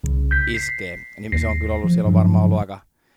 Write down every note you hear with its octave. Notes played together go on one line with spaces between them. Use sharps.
C2 C#3
G6 B6
B6 C7
D#2 A#6 C7
F3
G2 C#3 F3 F#3